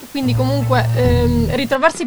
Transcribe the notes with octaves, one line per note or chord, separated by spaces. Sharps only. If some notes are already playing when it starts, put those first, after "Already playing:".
A#2
E1 D#3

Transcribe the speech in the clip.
quindi comunque ehm, ritrovarsi